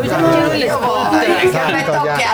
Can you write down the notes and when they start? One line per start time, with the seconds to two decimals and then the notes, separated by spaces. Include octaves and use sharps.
0.17 E4
1.10 D#4
1.26 F4
1.41 F#4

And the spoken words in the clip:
Yo ya quiero escolta. que me toque ya.